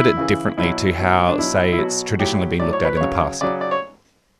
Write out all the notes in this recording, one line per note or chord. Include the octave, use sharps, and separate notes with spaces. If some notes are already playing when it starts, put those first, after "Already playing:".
Already playing: E4
C#3 E3
B2 F#3 E4
B2 F#3
D4
B2 F#3 E4
E4
B2 F#3 F#4
A2 F#3 G4
A2 F#3 D5
C#5
B4
C#3 F#3 C#5
C#3 F#3 D5
D5
C#5